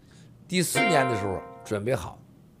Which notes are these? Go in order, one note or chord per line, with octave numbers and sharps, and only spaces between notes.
C4 A#4 F5 G5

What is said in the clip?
第四年的时候准备好